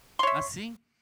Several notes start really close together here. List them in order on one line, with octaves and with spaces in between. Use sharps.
C6 C#5 E5